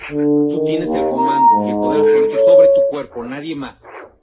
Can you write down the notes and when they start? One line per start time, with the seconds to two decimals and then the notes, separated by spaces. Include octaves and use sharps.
0.11 D3
0.53 D#3
0.85 D#2
1.17 A#5
1.52 G#2
1.92 A4
2.35 C#5